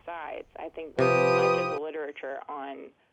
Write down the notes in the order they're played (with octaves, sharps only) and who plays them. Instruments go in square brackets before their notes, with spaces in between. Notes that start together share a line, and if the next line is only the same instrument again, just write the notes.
[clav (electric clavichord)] C3 [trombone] F3 [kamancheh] G4 D#6 [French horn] B4